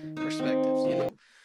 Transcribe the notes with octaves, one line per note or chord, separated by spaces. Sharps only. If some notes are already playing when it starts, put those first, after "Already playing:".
Already playing: D#3
D#4
C4
C3 F3 A#3